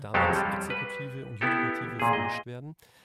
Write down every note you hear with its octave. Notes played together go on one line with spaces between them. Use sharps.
F2 F#3 G#3 G4 A4 F5
G3
B4
B3 E4 G4 A4
A#2 G#4
D#5